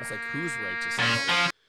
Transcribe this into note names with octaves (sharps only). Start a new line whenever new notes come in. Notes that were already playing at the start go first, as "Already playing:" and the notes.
Already playing: A#3
A#2 C#4
F3